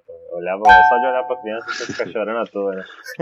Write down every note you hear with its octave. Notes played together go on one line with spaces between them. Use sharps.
F#5 A5 G6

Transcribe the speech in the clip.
Pô. Eu Olhava, é só de olhar pra criança você fica chorando à toa, né?